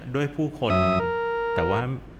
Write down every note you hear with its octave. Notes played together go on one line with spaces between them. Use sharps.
F#2 E5 D#6
A#4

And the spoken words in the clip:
ด้วยผู้คนแต่ว่า